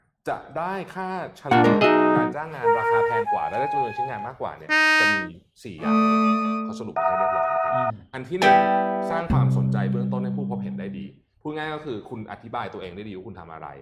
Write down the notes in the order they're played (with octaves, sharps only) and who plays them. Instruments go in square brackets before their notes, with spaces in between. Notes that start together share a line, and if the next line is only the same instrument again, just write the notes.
[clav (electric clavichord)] A#2 [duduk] D4 [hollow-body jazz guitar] F4 F#5
[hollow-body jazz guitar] G#3 A#4
[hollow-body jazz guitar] B1 F#4 [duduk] D#4 [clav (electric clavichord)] G#4 D#5 E5
[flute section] A#4
G#5
[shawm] D#4
[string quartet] A3 D5 D#6
[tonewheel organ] E5 F#5 A#5 D#6
[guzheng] G3 B3 E4 [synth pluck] G5
[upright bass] C3 G3